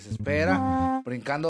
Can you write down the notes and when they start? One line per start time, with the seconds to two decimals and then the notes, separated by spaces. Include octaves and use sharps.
0.11 A2
0.19 G#2
0.27 G2
0.36 F#2
0.47 C#4
0.52 G2
0.58 C4
0.68 F2
0.79 F2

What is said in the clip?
se espera. Brincando